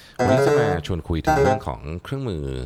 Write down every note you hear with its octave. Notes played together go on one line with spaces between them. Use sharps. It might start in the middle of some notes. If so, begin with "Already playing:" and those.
B2
C3
C#3
D3
D#3
C#3
C3